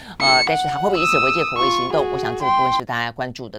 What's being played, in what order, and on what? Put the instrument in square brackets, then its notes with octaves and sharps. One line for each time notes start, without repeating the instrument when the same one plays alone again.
[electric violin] C#7
F#5
D#6 E6
F4 C#6
F#4 G#4
G5 C6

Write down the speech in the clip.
呃，但是他会不会以此为借口为行动，我想这个部分是大家关注的。